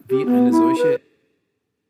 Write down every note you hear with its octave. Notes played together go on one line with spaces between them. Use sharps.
G4
B3
E4
B4